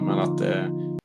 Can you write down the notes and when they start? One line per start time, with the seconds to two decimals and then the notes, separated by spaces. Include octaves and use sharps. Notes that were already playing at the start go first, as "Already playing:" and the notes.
Already playing: D3 F3 B3 D#4
0.10 F4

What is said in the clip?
Men att eh,